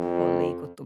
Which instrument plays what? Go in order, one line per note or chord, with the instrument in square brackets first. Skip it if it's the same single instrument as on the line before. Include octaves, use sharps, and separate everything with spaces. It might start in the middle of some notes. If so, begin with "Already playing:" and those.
Already playing: [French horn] F2